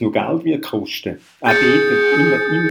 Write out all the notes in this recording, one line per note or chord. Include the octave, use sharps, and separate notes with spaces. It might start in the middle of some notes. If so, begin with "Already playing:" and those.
G#4 G6 A6 C#7